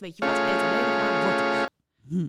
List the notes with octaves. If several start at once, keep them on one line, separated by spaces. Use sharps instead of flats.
A3 C#4 F4 G#4 C#5 F5